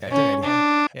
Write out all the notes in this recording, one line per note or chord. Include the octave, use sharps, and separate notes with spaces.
C#4
D4